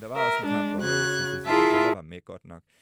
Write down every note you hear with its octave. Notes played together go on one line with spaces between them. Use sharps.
A#4 E5
G#3 D4
C#3 F#4 F#6 G#6
E4 F4 G#4 A#4 E5 A5